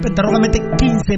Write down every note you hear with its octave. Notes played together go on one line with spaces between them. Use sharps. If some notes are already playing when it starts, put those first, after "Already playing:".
Already playing: E3
A3 G4
E3